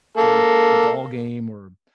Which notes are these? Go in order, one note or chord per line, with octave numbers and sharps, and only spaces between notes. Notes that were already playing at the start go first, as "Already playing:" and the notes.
A#3 A4